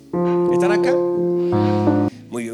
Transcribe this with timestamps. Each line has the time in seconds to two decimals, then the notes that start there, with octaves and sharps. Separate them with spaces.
0.13 F3
0.48 F3
0.83 C5
1.17 F3
1.52 G#2
1.87 D4